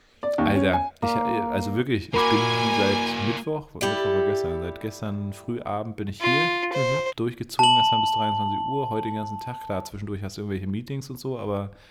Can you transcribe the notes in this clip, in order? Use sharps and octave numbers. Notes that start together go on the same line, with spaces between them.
D5
D#2
C#4
G#5
A#3
A#3 F#4 A#4 G#5 B5 D6
G3 E4 G4 A4
F4
C5
A5 F#7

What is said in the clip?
Alter, ich, also wirklich, ich bin seit Mittwoch, Mittwoch war gestern, seit gestern Frühabend bin ich hier, mhm. hab durchgezogen gestern bis 23 Uhr, heute den ganzen Tag. Klar, zwischendurch hast du irgendwelche Meetings und so, aber